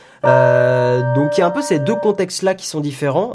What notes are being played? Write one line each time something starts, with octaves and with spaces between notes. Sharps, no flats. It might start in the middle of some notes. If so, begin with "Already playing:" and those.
D5 A#5 G6